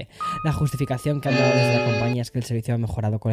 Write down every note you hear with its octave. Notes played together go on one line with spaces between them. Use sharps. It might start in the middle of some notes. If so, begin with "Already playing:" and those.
D#6
B2 G#4 D5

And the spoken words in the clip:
Eh, la justificación que han dado desde la compañía es que el servicio ha mejorado con